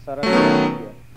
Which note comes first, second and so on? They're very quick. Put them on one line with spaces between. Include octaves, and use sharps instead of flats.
A3 F#3 C#4 B3 D#3